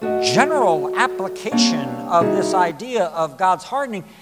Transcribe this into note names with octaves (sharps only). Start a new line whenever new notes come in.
A3 F#4 D#5
G3 A#3 C4 D4 C#5
G3 C#4 D#4 E4 F#4 G#4